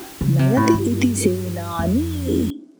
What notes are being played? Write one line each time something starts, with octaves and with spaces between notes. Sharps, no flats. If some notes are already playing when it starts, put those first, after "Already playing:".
C#3
C3
A2
G2
F2